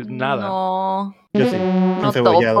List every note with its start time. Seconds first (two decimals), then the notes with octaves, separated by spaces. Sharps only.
1.35 G#3
1.43 B3
1.51 F#3